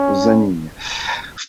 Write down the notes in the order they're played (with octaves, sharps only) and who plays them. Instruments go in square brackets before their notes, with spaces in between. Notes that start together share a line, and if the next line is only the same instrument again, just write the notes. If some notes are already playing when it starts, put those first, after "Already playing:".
Already playing: [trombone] C#4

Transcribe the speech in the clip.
за ними. В